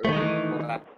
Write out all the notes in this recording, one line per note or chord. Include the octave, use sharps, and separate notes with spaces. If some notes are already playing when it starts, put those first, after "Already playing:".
D#3 E3 G#3 A3 D#4